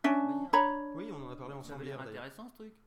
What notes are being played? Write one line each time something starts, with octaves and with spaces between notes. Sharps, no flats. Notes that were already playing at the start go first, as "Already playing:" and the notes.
C#4 D4 E5
D4 C#5 A#5 B5